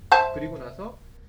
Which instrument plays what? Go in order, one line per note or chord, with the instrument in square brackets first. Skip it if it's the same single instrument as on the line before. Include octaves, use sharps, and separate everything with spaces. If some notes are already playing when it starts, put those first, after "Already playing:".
[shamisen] C5 E5 A5